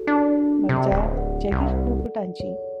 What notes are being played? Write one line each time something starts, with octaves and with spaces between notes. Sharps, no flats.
D4
C3
D1
C2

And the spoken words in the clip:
मग ज्या जगीर मुकुटांची